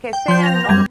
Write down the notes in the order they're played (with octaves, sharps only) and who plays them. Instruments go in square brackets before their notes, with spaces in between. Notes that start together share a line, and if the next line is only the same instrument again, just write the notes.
[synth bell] G5
[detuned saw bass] F3 [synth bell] C6 G6
[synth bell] A#6 F7
[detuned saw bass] F#2 [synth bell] G3 G#6